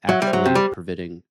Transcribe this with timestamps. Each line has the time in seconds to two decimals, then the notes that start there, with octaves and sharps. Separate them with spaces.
0.09 F#3 E5
0.22 G3
0.27 C5
0.33 F#3
0.45 C3 G4
0.55 G3